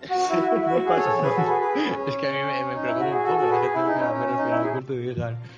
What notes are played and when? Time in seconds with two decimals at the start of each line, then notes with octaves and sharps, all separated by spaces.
0.10 F#4
0.21 F#4
0.29 E4
0.41 F#4
0.47 E4
0.61 E4
0.66 F#4
0.86 G#4
0.98 A4 C#5
1.23 G#4 B4
1.36 F#4 A4
1.48 G#4 B4
1.61 G#4 B4
1.74 G#4
1.86 C#4
2.75 D#4
2.87 E4
2.99 F#4
3.11 G#4
3.24 F#4 A4
3.37 F#4 A4
3.50 G#4 B4
3.62 G#4
3.74 E4
3.87 D#4
4.00 C#4
4.13 C#4
4.25 C#4
4.38 D#4
4.50 E4
4.63 G#4